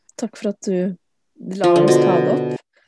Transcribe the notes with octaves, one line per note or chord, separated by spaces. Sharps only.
F3
D3
B2